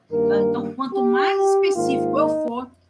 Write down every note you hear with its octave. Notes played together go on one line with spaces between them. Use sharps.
G2 D#3 A#3 A#4
G4
G#2 D#3 A#3 F4
D#4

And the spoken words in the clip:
Ah, então, quanto mais específico eu for